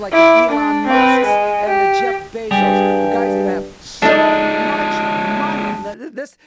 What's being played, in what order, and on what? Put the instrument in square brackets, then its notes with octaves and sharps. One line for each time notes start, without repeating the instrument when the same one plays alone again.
[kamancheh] E4 D6
D4
C4 B4
G#3
G4
[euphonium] G2 [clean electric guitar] G3 G4 G#4
[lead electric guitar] F3 G#3 [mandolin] D4 [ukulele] D#4 A4